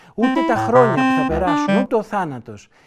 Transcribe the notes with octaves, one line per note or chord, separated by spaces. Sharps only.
C4
E4
A2
C3
C4
C#2
D4
G3